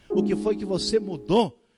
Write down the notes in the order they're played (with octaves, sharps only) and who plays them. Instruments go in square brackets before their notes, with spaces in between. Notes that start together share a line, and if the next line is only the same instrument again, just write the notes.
[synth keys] G#3 C#4 D#4 F4 F#4 G#4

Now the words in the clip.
O que foi que você mudou?